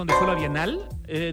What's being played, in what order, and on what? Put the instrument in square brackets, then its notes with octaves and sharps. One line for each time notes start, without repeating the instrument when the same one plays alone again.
[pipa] B2 D4 C5